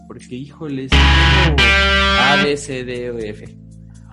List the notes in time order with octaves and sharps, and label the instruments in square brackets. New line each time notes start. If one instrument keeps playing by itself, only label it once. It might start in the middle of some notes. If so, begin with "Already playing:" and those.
[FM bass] C#2 [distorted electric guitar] C#3 E3
[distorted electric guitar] G3